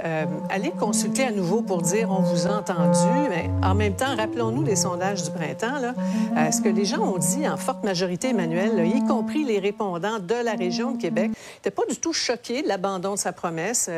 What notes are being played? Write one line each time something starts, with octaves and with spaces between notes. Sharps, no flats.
F3
F#3
F3
F#3
F3
F#3
F3
A3
A3
F#3
F3
F#3
F3
F3
F#2
A2
A2
A#2
C#3
F3
F#3
A3
A#3
A#3
A3
F#3
A#3
A3
A#3
A3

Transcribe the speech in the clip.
Euh, allez consulter à nouveau pour dire on vous a entendu, mais en même temps, rappelons-nous les sondages du printemps. Là, euh, ce que les gens ont dit en forte majorité, Emmanuel, y compris les répondants de la région de Québec, n'étaient pas du tout choqués de l'abandon de sa promesse,